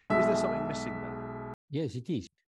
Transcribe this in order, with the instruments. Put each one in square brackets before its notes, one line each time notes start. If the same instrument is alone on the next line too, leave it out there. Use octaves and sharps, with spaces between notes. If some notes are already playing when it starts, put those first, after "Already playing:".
[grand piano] B1 B2 G#3 E5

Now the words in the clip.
Is there something missing there? Yes, it is.